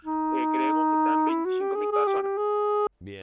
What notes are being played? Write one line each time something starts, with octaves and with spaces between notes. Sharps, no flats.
D#4
E4
F#4
G4
G#4
G#4
G4
G4
G#4